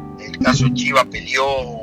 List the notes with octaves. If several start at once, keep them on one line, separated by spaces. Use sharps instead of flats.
C4
B3
C#3
C3
B3